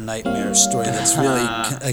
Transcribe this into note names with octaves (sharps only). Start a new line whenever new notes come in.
G3 A#3 C4 E4 C#5 F5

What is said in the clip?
nightmare story that's really a